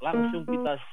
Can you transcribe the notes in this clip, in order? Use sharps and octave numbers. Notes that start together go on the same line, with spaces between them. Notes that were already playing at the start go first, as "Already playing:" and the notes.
A#3
B3